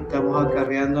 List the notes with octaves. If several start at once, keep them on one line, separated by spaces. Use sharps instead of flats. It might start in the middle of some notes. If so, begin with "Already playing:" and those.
Already playing: E2 A4
B4
C3
C5
C3 C5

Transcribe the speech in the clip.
estamos acarreando